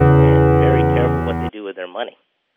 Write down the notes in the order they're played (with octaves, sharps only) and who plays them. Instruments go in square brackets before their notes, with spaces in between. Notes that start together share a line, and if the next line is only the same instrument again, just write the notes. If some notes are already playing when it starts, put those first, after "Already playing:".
Already playing: [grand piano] E2 [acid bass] C#3